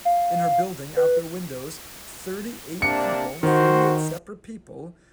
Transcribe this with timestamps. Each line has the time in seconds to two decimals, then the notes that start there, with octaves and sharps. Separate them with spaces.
0.05 F5
0.97 B4
2.82 C3 A#3 D4 C#7
3.43 D#3 F#4 C5